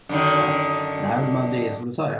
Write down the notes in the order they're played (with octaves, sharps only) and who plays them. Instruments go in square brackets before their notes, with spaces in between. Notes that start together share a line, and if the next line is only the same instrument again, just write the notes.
[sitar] F#2 D3 D#3